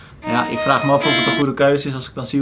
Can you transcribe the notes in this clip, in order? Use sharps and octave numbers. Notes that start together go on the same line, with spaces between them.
D#4
D#5
E4 F4